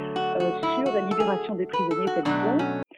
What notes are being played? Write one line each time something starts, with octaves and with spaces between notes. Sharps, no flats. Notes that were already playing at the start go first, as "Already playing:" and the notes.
Already playing: D3 F#3 A3
F#4
F#4
E4
F#4
A4
G#4
B4
A4
F#4
B2 F#3 A3 D4
C#4